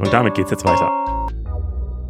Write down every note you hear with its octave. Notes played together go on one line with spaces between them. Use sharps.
G3 D4 C#5
C#4 C5 A#5